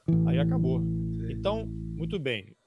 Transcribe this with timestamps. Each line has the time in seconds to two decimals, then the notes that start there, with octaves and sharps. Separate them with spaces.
0.08 A1 E3